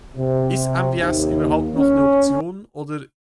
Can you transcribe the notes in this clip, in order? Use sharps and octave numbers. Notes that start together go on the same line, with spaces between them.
C3
D#2
C#4